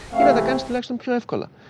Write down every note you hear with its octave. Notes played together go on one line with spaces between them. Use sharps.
C3 E3 A3 C4 F5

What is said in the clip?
ή να τα κάνεις τουλάχιστον πιο εύκολα.